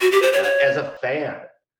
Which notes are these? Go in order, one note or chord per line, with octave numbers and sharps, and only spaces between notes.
F#4
G4
C5
C#5
C#5